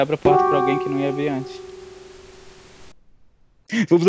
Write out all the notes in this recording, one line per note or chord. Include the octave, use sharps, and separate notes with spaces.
F#4 G4